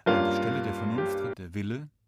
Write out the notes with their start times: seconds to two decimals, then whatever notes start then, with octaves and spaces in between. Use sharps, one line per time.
0.06 G2 G3 A#3 C#4 F4
0.98 G4